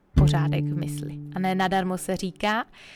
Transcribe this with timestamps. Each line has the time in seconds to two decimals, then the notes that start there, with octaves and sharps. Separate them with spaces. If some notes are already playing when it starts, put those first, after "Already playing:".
0.16 D3 D4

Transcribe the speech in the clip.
pořádek v mysli. A ne nadarmo se říká,